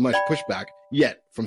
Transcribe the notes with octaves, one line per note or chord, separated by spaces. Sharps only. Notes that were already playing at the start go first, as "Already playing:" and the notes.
D5 G5 B5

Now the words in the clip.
much pushback yet from